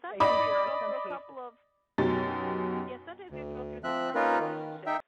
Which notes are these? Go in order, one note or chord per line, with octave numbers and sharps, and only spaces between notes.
D5 D#5 B5 D6
F#2 B2 D#4 G4 A6
D2
F3 C4 E5 F#6
A#3 C#4 D#4 F4 A#4 B4
D#3
D#4 E5 G5